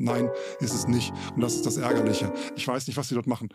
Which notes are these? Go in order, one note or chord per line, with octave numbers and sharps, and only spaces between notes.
G4 B4 C#5
F#1 D3
D#1 D#3 F4 F7
B3 C#4 D4 G#4 A#4 C5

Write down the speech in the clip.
Nein, ist es nicht. Und das ist das Ärgerliche. Ich weiß nicht, was sie dort machen.